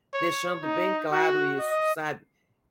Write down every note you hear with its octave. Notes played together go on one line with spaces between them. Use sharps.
C#5
D#4
F#4
D#5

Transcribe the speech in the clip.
deixando bem claro isso, sabe?